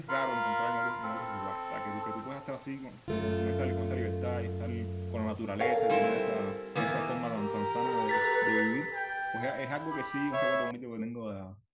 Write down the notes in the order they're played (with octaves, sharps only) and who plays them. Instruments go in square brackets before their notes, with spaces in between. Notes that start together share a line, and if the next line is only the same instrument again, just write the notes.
[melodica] F4 A#4 F5 B5
C4 A4
[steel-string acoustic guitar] F#2 A3 F4
[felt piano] A4 A#4 G#5 [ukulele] C#5 F5
[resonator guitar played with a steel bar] G3 C4 E4
E3 A#3 B3
[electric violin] G4 A#5 [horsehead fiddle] A#4
[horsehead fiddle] A4 B4 [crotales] A6 B6
[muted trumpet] G5
E4
[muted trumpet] G4 [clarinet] B5
[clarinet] C#5 [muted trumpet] E5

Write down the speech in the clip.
raro encontrar en otros, en otros lugares. O sea, que que tú puedas estar así con, con esa, con esa libertad y estar con la naturaleza y tener esa, esa forma tan, tan sana de, de vivir, pues es, es algo que sí, un recuerdo bonito que tengo de,